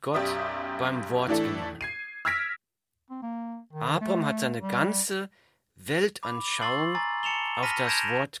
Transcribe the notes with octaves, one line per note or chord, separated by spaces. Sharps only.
B1 F#2 G4 D5 E5 D#6
A2 E3 D4 E4 A4
G#6 C7 D#7
E6 F6 G#6 A#6 B6 D7
C4
A#3
D#3
A3
G3
B5 D6
C6 C#6 E6 A6 C7 F#7
G#5 A#5 A6
A5 C#7 E7 F7 G7
A5 B5 F6 A#6 B6 D#7
G6 G#6 A#6 D7 E7 F7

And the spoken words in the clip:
Gott beim Wort genommen. Abraham hat seine ganze Weltanschauung auf das Wort